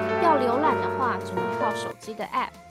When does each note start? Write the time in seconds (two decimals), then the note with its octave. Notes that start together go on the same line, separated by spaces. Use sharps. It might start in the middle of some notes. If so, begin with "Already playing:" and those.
Already playing: G2 F#3 A3
0.09 A4
0.17 G4
0.65 G2 F#3 A3 A#4
1.37 A#2 A3 A#4
1.61 D5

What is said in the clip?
要浏览的话，只能靠手机的 App。